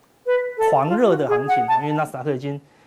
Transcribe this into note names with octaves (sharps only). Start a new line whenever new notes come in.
B4
A4
F4
F#4
G#4
F#5
A5